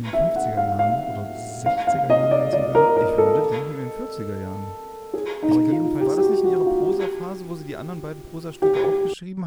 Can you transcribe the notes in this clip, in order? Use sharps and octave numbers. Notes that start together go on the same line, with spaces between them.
E5
F#5
F5
F5
F5
F5
D#5
D5
D5
A#4
A#4
A4
G#4
D#4
F4
G4
G4
F#4
F#4
F4
G4
G4
G4